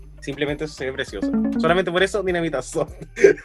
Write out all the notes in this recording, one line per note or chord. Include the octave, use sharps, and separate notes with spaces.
C#4
A3
C#4
A#3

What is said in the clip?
Simplemente se ve preciosa. Solamente por eso, dinamita soft.